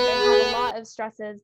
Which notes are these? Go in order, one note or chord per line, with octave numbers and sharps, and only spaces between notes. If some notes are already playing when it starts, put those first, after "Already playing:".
Already playing: B3 B4
G#4